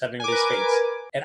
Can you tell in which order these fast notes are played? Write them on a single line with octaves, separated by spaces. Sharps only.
G#5 D6 A#4 B4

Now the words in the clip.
happening with these fates. And